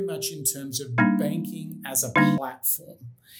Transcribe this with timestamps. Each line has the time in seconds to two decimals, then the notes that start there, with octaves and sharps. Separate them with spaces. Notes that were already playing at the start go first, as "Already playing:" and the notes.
Already playing: G4
0.98 G3 A#3 D4 D#4
2.16 D3 G3 A#3 D4 D#4